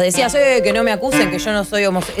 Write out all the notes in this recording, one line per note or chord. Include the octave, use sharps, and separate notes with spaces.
F3
C5
D3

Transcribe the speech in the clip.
Decías, eh, que no me acusen, que yo no soy homosexual.